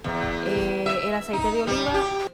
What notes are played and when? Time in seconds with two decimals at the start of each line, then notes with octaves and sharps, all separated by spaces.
0.04 E2
0.86 E5
1.33 D#4
1.67 G3
1.94 G4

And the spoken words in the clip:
Eh, el aceite de oliva